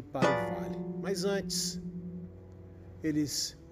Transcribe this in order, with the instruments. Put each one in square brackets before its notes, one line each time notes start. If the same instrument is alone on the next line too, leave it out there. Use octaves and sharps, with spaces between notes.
[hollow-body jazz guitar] F3 F#3 G#4 B4 D5